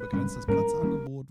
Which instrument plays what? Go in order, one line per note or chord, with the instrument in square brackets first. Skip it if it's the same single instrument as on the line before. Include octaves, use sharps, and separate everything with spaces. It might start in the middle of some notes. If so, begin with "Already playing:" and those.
Already playing: [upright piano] B4
[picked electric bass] G#2 G3 A#3 C#4
[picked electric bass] G#2 G3 A#3 C#4 [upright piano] A#4
[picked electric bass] G3 A#3 C#4